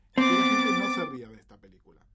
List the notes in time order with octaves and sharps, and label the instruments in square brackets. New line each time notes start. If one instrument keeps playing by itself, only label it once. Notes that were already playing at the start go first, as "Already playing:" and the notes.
[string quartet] B3 D6 A6 [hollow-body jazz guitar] C4